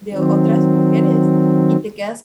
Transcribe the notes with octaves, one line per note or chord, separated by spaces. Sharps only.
D#3 F#3 C4